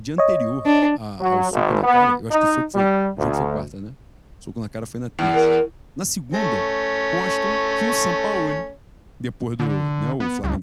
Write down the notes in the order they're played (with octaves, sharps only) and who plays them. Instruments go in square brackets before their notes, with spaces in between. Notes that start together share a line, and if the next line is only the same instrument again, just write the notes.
[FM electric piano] C#5 D#5
[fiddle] D4
[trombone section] F#3
G#1
B3
D#4
G3
D2
[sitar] E2
[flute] A#4
[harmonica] A3 C#4
[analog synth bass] D3
B3
C#2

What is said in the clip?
dia anterior a- ao soco na cara, eu acho que o soco foi. O jogo foi quarta, né? O soco na cara foi na terça. Na segunda, postam que o Sampaoli, depois do né, o Flamengo